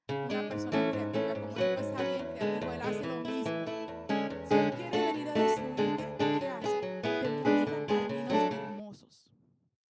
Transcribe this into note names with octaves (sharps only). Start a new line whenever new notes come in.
C#3
G#3 D4
G#2
E3 A3 C#4
G#2
E3 A3 C#4
G#2
F#3 C#4 F#4 B4
G#2
F#3 C#4 F#4 B4
E2
D3 G#3 B3
E2
D3 G#3 B3
E3
A3 E4
E3
A3 E4
E2
D3 G#3 C#4 G#4
E2
D3 G#3 C#4 G#4
B2
A3 D4 F#4 A4
B2
A3 D4 F#4 A4
D2
D3 G#3 D4 G#4
D2
D3 G#3 D4 G#4
F#3
B3 E4 G#4
F#3
B3 E4 G#4
D3
G#3 B3 D4 G#4
D3
G#3 B3 D4 G#4
C#3
F#3 A3 D4 A4
C#3